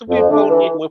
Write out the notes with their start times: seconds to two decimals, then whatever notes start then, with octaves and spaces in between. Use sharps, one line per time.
0.09 F2
0.29 D3 A3 D4
0.49 E3